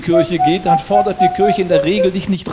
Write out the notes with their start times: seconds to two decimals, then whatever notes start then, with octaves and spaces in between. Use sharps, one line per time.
0.13 E5
0.39 F#5
0.67 G5
0.93 F#5
1.19 F#5
1.40 F#5
1.45 F5
1.71 C#5
1.97 C5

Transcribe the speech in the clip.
Kirche geht, dann fordert die Kirche in der Regel dich nicht